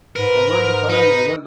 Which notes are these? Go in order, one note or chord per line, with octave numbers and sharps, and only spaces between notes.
G#2 A#4 B4
D#4 B4 D#5